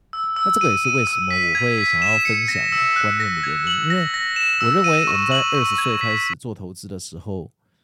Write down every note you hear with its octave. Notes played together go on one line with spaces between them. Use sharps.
E6
E6
D#7
D#7
E6
B6
G#6
B6
E7
C#7
A#6
E6
F#6
A#6
G#6
F#7
A#6
A#6
E7
E6
D#7
C#6
F#7
C#6
G#6
B6